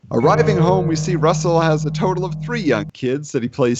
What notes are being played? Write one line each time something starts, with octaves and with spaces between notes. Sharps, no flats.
G1 D#3 C#7